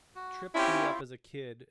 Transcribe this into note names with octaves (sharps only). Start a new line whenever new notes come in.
F#4
C4 C#4 E4 F4 G4